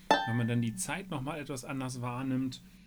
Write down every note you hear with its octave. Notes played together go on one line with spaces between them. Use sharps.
G5 A5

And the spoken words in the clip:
wenn man dann die Zeit nochmal etwas anders wahrnimmt